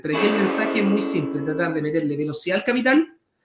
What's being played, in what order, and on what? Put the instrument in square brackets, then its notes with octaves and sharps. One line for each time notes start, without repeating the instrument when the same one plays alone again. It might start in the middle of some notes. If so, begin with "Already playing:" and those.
[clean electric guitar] C#4 E4 G#4 A4 C5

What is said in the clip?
Pero aquí el mensaje es muy simple, tratar de meterle velocidad al capital